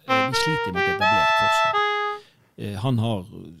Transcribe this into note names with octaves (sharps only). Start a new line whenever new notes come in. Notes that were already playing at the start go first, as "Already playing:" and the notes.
C4
A#4
G4
E5 A5
G#4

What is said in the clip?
eh, De sliter mot etablert forsvar. Eh, Han har